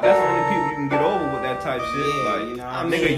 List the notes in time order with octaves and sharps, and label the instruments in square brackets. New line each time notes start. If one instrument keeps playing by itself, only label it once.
[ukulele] F#4 A#4 D5 [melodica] A4 A#5
[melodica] G4 [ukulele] B4 D5 A5
[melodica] D#5 D6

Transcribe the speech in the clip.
That's the only people you can get over with that type shit. Yeah, like, you know what a I nigga mean?